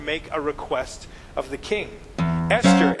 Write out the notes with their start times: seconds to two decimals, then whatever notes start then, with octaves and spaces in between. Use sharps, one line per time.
2.18 E2
2.63 F#3 C#4 C5 D5 F5 F#5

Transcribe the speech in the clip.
make a request of the king. Esther